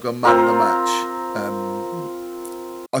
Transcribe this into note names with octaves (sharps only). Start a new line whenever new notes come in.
C4 F4 A#4 A#5